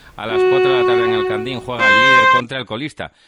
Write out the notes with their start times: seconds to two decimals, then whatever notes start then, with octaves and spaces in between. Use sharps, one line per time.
0.32 F#4
1.80 C5